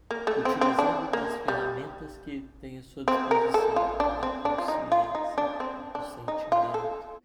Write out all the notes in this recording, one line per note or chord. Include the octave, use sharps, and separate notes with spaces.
A#3
A3
C4
C4
D4
A#3
G3
C4
A#4
A4
F4
D4
C4
D4
F4
D#4
F4
D#4
D4
C4
D4
D#4
F4
A4